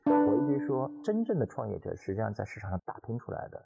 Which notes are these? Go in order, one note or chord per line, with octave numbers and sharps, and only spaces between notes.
D4 B4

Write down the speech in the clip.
我一直说，真正的创业者实际上在市场上打拼出来的。